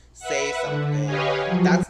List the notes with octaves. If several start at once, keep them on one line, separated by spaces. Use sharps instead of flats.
B4 E5 F#5
D3
G4 B4 C#5 D#5 F5 G#5
F3 F#3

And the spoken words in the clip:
say something. That's